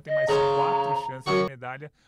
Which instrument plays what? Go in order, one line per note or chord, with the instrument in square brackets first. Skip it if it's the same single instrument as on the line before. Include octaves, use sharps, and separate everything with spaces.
[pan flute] D#5
[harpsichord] C#3 C5 [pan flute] A#5
[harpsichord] F#2 F#5 C#6 [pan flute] F#4